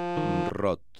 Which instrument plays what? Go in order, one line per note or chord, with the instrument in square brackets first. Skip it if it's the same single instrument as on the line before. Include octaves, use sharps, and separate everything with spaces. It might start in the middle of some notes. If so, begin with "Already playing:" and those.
Already playing: [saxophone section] F3
[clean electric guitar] D#3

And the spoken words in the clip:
ROT,